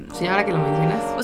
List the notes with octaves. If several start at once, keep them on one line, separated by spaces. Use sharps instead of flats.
C#3 F#3 A#3 D4
G4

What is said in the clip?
no. Sí, ahora que lo mencionas. O